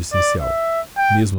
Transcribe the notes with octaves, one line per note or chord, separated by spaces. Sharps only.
D5
E5
G5